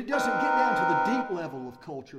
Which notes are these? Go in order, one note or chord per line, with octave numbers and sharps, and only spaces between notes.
C4 D#4 A#4 B4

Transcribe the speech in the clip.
it doesn't get down to the deep level of culture